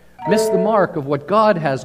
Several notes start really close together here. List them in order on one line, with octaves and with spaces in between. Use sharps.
F#5 A#5 D#5 A4 E5